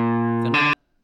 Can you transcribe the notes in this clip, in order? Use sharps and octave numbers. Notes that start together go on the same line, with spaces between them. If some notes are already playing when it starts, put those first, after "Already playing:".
Already playing: A#2
D3